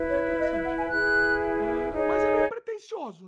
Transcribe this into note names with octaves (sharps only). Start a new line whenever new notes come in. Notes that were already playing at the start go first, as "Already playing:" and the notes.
Already playing: E4 B4
C#5
D#5
E5
F#5
G#5
E4 G#4 B4 F#6
D#4 G#4 C#5